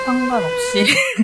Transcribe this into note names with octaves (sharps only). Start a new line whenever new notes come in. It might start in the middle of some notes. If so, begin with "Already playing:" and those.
Already playing: C5
B4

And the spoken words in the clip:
상관없이